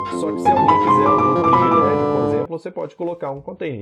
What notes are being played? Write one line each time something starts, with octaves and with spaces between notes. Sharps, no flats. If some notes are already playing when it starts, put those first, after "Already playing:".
Already playing: C6
F2
G#2
F2
G#5
A5
G#2 B5
C6
D6
D6
F3
E3 D6
F3 B5
E6
E3 D6
D3